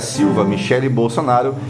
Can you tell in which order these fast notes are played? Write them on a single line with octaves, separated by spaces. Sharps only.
C4 F3 G3